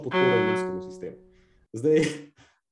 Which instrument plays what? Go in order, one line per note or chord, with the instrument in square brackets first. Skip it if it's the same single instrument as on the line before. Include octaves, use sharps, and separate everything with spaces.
[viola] F#3